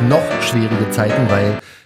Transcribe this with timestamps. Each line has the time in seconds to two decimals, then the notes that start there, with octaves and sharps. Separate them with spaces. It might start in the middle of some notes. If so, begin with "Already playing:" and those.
Already playing: D#2 D3 F3
0.11 C#5 D#5
0.31 A2 F#3 A#3 D5 E5
0.71 B2 G3 B3 D4
1.09 E2 C3 F3 A3 C#5 D#5
1.29 D5 E5